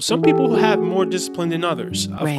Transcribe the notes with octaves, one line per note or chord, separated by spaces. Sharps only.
E3
G4 A4
A3 F#4 G#4
C#4
F3
G2